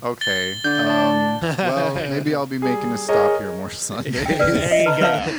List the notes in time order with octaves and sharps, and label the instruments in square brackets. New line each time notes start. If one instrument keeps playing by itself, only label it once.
[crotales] A6 G7
[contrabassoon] D3 [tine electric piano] G6
[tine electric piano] D5 A5
[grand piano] G3 G#4
[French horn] G#4 [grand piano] A#4 C#5 D#5
[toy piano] G5
B4 D5
D#5 E5
B4 A5 A#5 C6
B4 C5 E5 F5 A5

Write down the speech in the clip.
okay um well maybe i'll be making a stop here more sundays There you go.